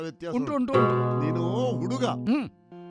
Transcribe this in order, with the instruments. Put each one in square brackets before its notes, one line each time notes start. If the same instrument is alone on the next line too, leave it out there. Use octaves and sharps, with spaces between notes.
[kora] B2 G#3